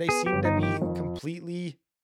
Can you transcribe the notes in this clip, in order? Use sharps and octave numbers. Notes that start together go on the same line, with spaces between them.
B3 G#4
G4
G1
D#4
D#3
G4
F2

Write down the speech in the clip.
they seem to be completely